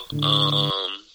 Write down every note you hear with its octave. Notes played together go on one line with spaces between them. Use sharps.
A2 D3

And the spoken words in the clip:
Um,